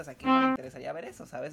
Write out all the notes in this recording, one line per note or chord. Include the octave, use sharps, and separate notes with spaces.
C4